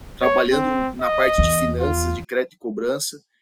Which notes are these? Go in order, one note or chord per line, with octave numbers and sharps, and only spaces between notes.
C#5
C4
D#5
E2
F4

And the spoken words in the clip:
trabalhando na parte de finanças, de crédito e cobrança.